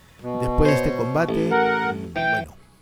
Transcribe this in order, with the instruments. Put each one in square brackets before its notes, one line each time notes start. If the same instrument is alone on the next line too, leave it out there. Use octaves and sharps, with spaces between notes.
[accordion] B2
[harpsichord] C5 C#5
A1
[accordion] A#4 F#5
[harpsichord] E3 [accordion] G5